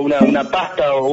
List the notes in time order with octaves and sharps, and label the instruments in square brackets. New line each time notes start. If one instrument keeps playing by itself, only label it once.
[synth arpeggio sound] A3 A#3 C4 G4 D#5